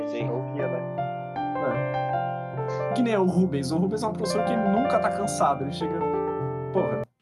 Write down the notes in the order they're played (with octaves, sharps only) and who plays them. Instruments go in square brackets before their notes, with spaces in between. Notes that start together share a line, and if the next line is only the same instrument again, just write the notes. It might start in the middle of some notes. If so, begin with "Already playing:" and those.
Already playing: [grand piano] D4 D5
C3
F3 D5
C3 F5
D4 G5
C5
D5
C3 C5
G5
G5
F3 F5
C3 A4
C5
D5
G3 F5
F2
D3
F2
C5
D5
F5
G3 G5
G5
F5
F5
F2 D5
F5
D3 F5
F2
A4
D4 A4
G4
A4
C3
A3 D5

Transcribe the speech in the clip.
a gente não ouvia, né? É. Que nem o Rubens. O Rubens é um professor que nunca tá cansado. Ele chega. Porra.